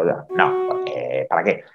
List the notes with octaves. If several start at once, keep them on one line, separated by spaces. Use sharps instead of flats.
F#4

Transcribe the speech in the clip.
O no, porque, ¿para qué?